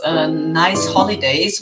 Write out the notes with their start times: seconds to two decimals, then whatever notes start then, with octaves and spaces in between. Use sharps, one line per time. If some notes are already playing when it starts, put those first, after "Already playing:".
0.10 A#3 C4 F4 G#4 C5
0.74 F1 G#2 E3 D5 C6 D6
0.98 F#2 F#5